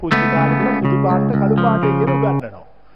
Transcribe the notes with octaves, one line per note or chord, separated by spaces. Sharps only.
C#2 A3 B3
C#3
C#2
C#3
C#2
C#2
F3
C#3
C#3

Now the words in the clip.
පුංචි කාලේ ඉඳලා සුදු පාටට කළු පාටයි කියලා උගන්වනවා.